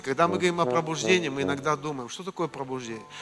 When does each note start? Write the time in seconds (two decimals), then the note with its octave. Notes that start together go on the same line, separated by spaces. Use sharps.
0.26 G2
0.64 B2
1.02 A2
1.40 F#2